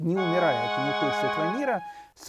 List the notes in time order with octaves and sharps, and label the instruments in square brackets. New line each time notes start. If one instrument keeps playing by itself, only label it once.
[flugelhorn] G#3 [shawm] F#5 [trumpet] G#5 [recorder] C#6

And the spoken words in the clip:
не умирает и не уходит с этого мира с